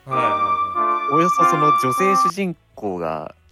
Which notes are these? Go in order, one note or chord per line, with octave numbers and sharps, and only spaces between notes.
A#3 D#4 G4 D6
A3 D4 F4 D6
C4 F4
C4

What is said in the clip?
はいはいはい。およそその女性主人公が